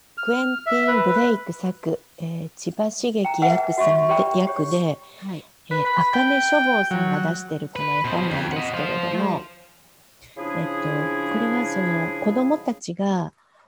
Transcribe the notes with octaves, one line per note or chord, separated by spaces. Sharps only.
F6
E5
B4
G5 A#5
G#4 A#4 B4 E5 F#5 G#5
F#4 E5 C#6
G4 B4 D5 G5 B5
G4 C#5
B4
B5
G5
F#3
B4
B2 C5
F2
D#5 F#5
C5 F5
C#3 F3 D4 E4 G#4